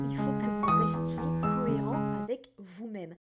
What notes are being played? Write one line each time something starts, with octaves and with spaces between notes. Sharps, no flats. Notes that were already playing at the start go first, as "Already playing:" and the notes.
Already playing: C#3
G#3
G#3
C#6
E2 D#6
E2
E2
G#3 E6
C#3
G#3